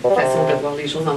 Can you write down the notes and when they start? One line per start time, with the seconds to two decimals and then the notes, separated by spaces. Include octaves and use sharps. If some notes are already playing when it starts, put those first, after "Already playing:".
0.04 B2
0.10 G3
0.16 B3
0.22 C3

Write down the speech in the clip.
façon de voir les choses.